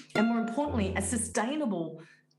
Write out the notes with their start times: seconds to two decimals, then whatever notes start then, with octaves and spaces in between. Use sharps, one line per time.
0.15 F5
0.66 F2